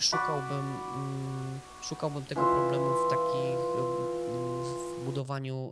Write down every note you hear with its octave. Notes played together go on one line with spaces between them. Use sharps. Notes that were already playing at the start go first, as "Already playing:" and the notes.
F#4 D5 F#5 B5
E3 F4 E5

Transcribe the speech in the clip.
szukałbym, mm, szukałbym tego problemu w takich mm, w budowaniu